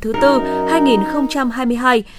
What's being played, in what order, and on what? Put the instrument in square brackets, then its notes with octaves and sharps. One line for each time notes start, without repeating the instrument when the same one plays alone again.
[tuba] F#2 [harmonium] D#4 [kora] A#4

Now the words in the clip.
thứ tư 2022.